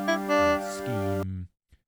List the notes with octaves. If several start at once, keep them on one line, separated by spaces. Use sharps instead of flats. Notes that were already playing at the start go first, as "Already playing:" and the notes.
Already playing: G3 D4 G4 D5 F5
E4
D4